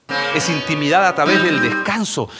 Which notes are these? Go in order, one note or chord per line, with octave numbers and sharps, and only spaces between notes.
C#3 A#3 C4
B2 B3 C#4
G3 C4 D#4
G3 C4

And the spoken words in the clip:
Es intimidad a través del descanso.